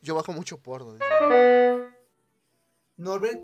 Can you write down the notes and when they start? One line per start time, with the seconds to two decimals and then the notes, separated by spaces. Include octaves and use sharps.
1.01 C#5
1.11 D#5
1.20 D4
1.30 B3